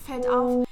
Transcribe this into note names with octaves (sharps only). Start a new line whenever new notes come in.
B3